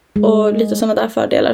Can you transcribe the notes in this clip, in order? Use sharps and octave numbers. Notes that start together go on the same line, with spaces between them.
G#3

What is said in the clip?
och lite sådana där fördelar.